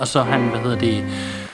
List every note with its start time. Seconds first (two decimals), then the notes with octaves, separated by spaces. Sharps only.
0.22 A3 C#4 F4 G4 B4
0.68 G2 C4